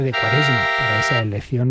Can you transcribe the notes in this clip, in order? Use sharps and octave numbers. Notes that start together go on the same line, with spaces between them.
G4 A#4 E5 F5 A#5